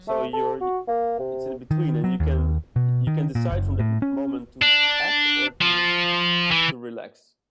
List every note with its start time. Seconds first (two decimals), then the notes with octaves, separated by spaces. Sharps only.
0.08 A3
0.33 A4
0.61 F#4
0.88 A#3
1.19 C3
1.71 D#3
2.04 F#3
2.20 D#2
2.76 B2
3.07 D#3
3.35 A#2
3.50 F#1
3.79 A2
4.02 C#4
4.62 D4
5.62 F3
6.51 E3